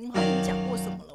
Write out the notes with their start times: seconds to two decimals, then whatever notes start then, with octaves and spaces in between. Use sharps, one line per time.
0.15 F#2 D#3 F#3 D5 F5